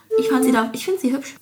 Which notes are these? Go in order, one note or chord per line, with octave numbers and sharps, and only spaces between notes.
A4
C4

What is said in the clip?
Ich fand sie da, ich finde sie hübsch.